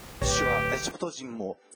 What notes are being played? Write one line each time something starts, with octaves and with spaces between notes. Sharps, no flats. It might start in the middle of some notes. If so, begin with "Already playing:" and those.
D1 B1 G4 B4 C#5 A#6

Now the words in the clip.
主はエジプト人も